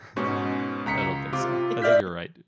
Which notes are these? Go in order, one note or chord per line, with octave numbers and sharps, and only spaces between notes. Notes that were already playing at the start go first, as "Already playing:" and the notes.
G#2 B2 C#4 C#6
C#2 A#5 B6 C#7
C3 F4 D6
D5 E5 F6 G6 B6